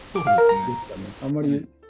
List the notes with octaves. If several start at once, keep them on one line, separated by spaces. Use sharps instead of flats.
D6
F5
A#4
A#5